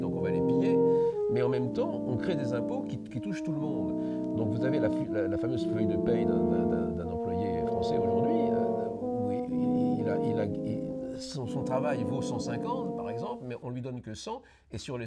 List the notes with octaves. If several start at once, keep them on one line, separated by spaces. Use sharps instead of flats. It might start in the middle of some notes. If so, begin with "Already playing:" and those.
Already playing: F2 C3 D#3
A#4
A#4
G#4
A2 E3 G3 D4
D#4
B2 F#3 A3
D#4
E4
G#2 F3 A3
A#3
A#3
A#2 F#3 A3
B3
F#2 D#3 G#3 B3
A#3
C4
F#2 D3 F3 A3 B3
A#3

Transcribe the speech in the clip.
donc on va les piller. Mais en même temps, on crée des impôts qui, touchent tout le monde. Donc vous avez la, fameuse feuille de paye d'un employé français aujourd'hui, euh, où il, a, il a, son, travail vaut 150 par exemple, mais on lui donne que 100, et sur les